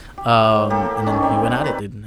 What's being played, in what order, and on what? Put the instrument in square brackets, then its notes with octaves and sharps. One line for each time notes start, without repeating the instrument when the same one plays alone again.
[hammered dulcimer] G4
A2
A#3 G4 A4
D#3 C#4
G3 C4
A#4 B4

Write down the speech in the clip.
Um, and then he went at it, dude.